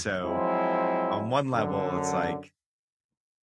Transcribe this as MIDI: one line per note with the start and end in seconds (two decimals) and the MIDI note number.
0.24 1.33 53
0.24 1.33 54
0.24 1.33 56
0.24 1.33 60
0.24 1.33 64
1.54 2.39 42
1.54 2.39 50